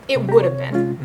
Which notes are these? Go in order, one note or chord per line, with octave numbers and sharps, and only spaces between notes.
C3
G4 A#5
C#5
G#3 C#4 F4